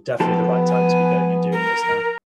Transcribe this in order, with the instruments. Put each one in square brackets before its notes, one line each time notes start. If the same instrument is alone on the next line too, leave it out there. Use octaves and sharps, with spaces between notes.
[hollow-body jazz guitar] F3 G4 A4 [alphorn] B3
[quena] G#5
A#4